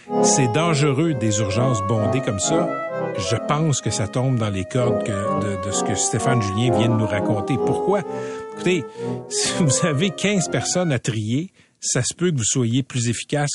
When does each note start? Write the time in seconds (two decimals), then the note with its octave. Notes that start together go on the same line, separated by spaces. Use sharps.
0.08 C#3 F3 G#3 B3 G#4
0.56 F#2 C#3 E3 A3
1.02 E2 B2 F#3 C5
1.49 A2 F#3 A3 C#5
1.95 B2 F#3 A3 C4 D#5
2.42 C#3 E3 A3 C#4 F5
2.49 E5
2.57 D#5
2.64 E5
2.89 C3 E3 G3 C5
3.00 B4
3.12 C#5
3.24 E5
3.36 C#3 F#3 A3 C4 D#5
3.82 B2 G#3 C#4
4.28 F2 C3 D#3
4.75 F2 C#3 F3 G#3 B3 D#5
4.91 D#5
5.06 D5
5.22 F#2 D3 G3 C#5
5.68 C#3 F#3 B3 G4
6.15 A#2 G3 A#3 F#4
6.62 F2 C3 F3 G#3 C4 F4
6.74 E4
6.86 D4
6.97 D#4
7.09 C#3 F3 G#3 C#4
7.20 D#4
7.32 G4
7.44 G4
7.55 F2 C3 D#3 F#3 B3 G#4
8.02 B2 G3 C4 A4
8.49 G#2 D#3 G#3
8.95 E2 B2 F#3 A#4
9.30 G#4
9.38 F#4
9.41 B2 G3 C4 G4
9.53 B4
9.65 C5
9.77 D5
9.88 F#2 C#3 F3 D#5
10.35 F2 C3 F3 F5
10.47 F5
10.59 F#5
10.70 F#5